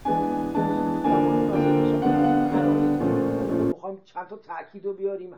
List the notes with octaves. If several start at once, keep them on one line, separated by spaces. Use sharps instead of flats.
E3 G#3 B3 D4 G#5
E3 G#3 B3 D4 A5
D3 F3 A#3 D4 G#5
D3 F3 A#3 D4 G5
D3 G3 B3 D4 F#5
F5
F#5
D3 G3 B3 D4
A#2 F3 A3 C#4
A#2 F3 A3 C#4